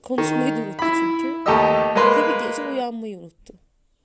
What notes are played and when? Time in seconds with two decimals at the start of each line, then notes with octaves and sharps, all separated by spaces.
0.18 D#3
0.79 E4 B5
1.46 D#2 A3 G4 A4 D#5 E6
1.95 G#3 A#3 A#4 B4 C6